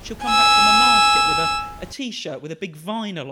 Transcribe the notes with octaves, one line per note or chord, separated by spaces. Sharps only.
G#5 E6